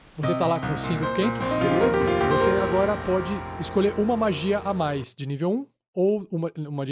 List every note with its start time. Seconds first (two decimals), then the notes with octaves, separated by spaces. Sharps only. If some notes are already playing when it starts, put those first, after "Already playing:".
0.23 C3 D#5
0.44 C3
0.62 C2
0.83 A#2
1.03 A#2 C5
1.22 A#2
1.40 A#1 C4
1.51 D#4
1.61 F3 F4
1.71 G4
1.81 D#2 A#4
1.94 G4
2.01 F1
2.07 F4
2.20 A#1 G4
2.31 C5
2.40 A#4